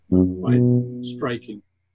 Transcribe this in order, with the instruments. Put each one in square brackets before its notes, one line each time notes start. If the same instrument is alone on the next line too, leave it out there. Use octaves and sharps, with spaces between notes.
[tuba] F#2
B2